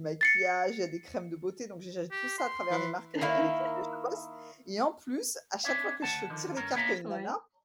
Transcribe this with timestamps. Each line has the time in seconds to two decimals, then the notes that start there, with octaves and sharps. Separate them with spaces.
0.21 A6 C7 C#7
2.11 G4
2.38 C6
2.71 E3
3.21 D#3 A#3 E4
5.64 C4 D4 C#5 E5
6.02 D2 F#3 F#5 A5
6.30 D3 D#3 F3
6.57 G2 C#4 A#4 A#5
6.75 A#3 B3 C#5 E5 G5 A#5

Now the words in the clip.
maquillage, il y a des crèmes de beauté. Donc, j'ai tout ça à travers les marques avec lesquelles je bosse. Et en plus, à chaque fois que je tire les cartes à une nana,